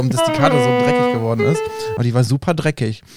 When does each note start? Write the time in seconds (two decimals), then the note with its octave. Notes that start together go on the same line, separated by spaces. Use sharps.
0.17 E4
0.28 D#4
0.39 C#4
0.50 B3
1.39 G#4
1.54 A4
1.69 A4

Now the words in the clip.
um dass die Karte so dreckig geworden ist. Aber die war super dreckig.